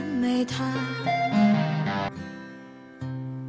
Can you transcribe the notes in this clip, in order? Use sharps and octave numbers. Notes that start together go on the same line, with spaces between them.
A#4
F5
G#3
D#3
G2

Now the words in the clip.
美他。